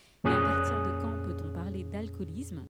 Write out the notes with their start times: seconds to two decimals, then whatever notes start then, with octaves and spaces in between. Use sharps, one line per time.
0.24 F2 A#2 C#4 G#4 D#6 F#6